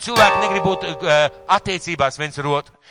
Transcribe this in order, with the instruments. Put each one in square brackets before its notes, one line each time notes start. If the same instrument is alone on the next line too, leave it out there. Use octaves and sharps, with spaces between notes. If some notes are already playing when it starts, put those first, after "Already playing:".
[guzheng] G4 A#4 C#5 D#5 A5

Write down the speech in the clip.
cilvēki negrib būt uh, attiecībās viens ar otru.